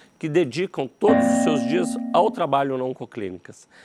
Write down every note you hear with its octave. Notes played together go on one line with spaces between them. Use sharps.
A#3 C4 D5 D#5 F5 G5